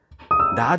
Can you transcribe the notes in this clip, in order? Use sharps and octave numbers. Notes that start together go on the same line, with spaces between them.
D#6
E6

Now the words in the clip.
나